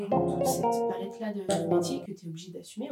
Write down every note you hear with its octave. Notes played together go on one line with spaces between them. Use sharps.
E2 C#3 F3 C4 C5
C#5
C4 C5
A#3 A#4
G#2 E3 G3 G4
F3 F4